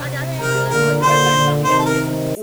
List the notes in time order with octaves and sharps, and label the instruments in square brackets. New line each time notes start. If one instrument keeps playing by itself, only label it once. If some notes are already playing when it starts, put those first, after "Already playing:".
Already playing: [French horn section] C3
[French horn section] C3 [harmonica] A#4
[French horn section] A#2 D3 [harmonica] A#4
[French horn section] A#2 D3 [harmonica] C5
[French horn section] A#2 D3
[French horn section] C3 D#3 [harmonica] C5
[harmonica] A4
A#4